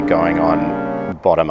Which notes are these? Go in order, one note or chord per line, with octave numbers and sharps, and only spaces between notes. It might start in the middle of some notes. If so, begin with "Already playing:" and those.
Already playing: C#3 G3 A#3 D4
C#4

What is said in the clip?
going on bottom